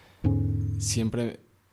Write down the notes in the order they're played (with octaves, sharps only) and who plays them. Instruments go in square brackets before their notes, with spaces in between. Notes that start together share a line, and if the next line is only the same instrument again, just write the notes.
[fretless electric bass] E2 G#2 D3 C#4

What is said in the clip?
siempre